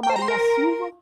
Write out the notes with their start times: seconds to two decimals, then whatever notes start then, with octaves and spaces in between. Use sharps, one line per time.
0.03 G5
0.10 C5
0.16 A#5
0.22 C6
0.28 A#4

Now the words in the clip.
a Marina Silva,